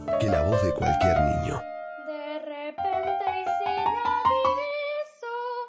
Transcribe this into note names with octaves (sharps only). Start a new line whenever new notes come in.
E5
C#5 D#5
F5
D5 E5
C5 D5
F#5
F5 G5
E5 F#5
D#5 F5
F5 G5
E5 F#5
F#5
F5 G5
F#5 G#5
F5 G5
F#5 G#5
A5
G#5 A#5
A5 B5
A#5 C6
B5 C#6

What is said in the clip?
que la voz de cualquier niño. De repente y sin aviso